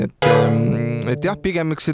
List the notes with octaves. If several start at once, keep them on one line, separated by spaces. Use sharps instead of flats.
D3 G#4 B4 F5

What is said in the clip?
et, ähm, et jah, pigem üks